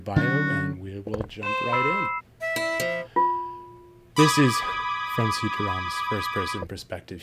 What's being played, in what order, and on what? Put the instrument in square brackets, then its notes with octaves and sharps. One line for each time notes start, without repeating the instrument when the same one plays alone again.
[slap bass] D3 F#3 C#4 [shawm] F#4
[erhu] C5 [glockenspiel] E7
[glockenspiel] B5 E6 C7
[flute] E5
[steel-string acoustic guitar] E4
F3
[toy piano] F4
[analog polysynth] B5 D6 D#6 G#6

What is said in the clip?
bio and we will jump right in. This is from Sitaram's first person perspective